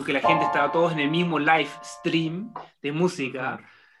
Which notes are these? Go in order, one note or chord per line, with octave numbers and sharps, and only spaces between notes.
C#5 D5 F5 G#5 A5 C6